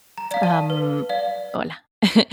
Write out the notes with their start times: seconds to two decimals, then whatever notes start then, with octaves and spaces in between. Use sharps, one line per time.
0.18 A#5
0.31 D5 F5
0.43 A5
0.70 B4
1.09 D5 F5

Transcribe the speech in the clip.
hola.